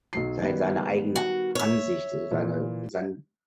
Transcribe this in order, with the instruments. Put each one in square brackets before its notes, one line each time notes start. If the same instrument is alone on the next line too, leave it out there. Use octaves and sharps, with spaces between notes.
[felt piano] B1 F#3 C7
D#3 G3 B3
[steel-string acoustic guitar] F#4
C#5 E5
[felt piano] A#2 E3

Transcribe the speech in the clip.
seine, seine eigene Ansicht, seine, sein,